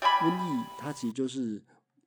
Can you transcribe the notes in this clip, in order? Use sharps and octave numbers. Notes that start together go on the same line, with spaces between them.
G3 D5 G#5 B5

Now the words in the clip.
瘟疫它其实就是